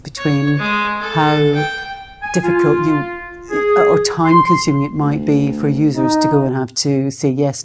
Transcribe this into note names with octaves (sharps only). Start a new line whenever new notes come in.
C#5
G#3
A4
G5
G#5
F4
G#4
C6
D2
D#4